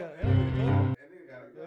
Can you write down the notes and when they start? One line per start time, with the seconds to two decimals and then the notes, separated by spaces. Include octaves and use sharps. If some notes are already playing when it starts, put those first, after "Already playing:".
0.23 G2 C3
0.37 F2
0.53 F2 C3
0.67 G2